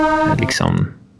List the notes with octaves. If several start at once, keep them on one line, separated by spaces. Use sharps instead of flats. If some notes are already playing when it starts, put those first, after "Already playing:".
Already playing: D#4
C3